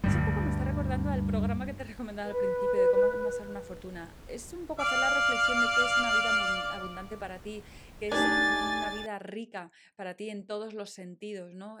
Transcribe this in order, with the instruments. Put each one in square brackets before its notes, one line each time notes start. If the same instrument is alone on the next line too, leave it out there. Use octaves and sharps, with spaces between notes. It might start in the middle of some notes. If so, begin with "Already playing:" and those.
[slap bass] D2 G2 G3
[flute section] B4
[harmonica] D5 F5
[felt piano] A3 D#4 G4 [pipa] D4 [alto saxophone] G#5 [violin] A6